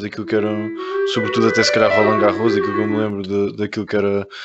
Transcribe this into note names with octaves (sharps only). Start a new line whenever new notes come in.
E4
F#4
G4
B4
F#4
G4
B4
D5
E5
G4
F#4
E4
G4
F#4
E4
D4